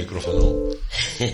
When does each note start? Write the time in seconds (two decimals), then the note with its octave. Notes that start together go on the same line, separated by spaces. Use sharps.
0.24 C5
0.27 A4
0.30 B4
0.33 D4